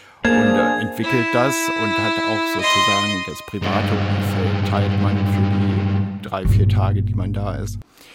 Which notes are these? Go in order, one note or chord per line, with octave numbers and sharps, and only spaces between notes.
A#3 D4 G#4 C5 F5 A5 G#6
E4
D#5 C6
G2 G#3
G1 A#2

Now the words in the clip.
und äh, entwickelt das und hat auch sozusagen das private Umfeld teilt man für die drei, vier Tage, die man da ist.